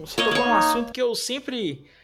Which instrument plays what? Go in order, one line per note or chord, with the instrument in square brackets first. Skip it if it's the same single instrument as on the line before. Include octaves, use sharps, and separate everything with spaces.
[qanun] A#3 C#5 D#5
A#3 C#5
[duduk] D#4